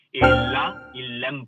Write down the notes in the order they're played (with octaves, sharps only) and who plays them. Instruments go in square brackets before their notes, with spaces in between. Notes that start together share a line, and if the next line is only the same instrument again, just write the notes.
[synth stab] D2 A#2 C4 D4 G5 F6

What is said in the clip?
est lent, il l'aime